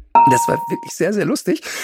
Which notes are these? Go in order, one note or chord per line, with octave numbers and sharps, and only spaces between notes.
A#5